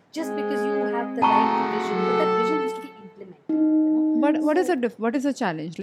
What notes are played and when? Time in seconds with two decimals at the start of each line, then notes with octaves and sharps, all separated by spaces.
0.19 G#3 C4
1.22 A3 F#4 G#4 A5 A#5 C#6
1.93 F#3 A4
3.49 D#4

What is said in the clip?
just because you have the right vision but that vision has to be implemented you know What what is So- a diff- what is the challenge?